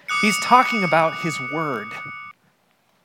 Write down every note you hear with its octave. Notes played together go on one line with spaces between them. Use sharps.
D6 D#6 F#6 C#7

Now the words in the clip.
he's talking about his word